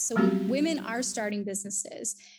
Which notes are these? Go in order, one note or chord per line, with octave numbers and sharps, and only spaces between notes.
F#3 G3 B3 C4 F#4 G4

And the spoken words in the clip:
So women are starting businesses.